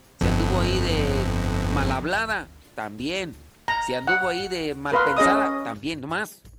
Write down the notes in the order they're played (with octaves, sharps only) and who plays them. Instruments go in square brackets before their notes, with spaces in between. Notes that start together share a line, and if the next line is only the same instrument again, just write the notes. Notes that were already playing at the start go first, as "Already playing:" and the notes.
[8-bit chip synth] G1 F2
[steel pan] A#5
F#5
A#4 B4 F5 C6
C#4 G#4 D#5 D#6